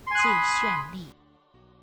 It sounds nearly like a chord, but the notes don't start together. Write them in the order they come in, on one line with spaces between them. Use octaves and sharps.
C6 G#5 F#6 D#6 B5